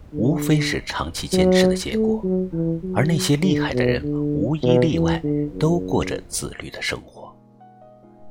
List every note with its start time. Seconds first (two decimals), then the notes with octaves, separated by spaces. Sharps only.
0.13 D3
1.33 F#3
1.93 A3
2.23 F#3
2.53 E3
2.83 F#3
3.43 D3
3.73 B2
4.03 D3
4.63 B2
4.93 E3
5.23 D3
5.53 F#2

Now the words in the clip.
无非是长期坚持的结果，而那些厉害的人，无一例外都过着自律的生活。